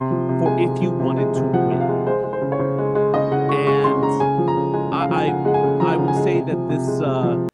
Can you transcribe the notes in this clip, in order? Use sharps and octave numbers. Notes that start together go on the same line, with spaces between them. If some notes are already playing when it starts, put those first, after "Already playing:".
Already playing: C3 C6
F3
C3
G#3 G#5
C3
F3
C3
G#3
C3
F3 F#5
C3
F5
G#3
G#3 C5
G#3
C5
C#3
C#5
C#3 C5
G#3
G#3
C#3 D#5
C#3 F#5
G#3 C#6
G#3 C#6
C#3 C6
C#3 A#5
C#3 G#5
F3
A#5
C#3
G#3 G#5
C#3
F5
F3
G#5
C#3 F#5
G#3 F#5
G#5
C#3
F3 A#5
C#3
G#5
G#3
C3
F3
C3
G#3
C3
F3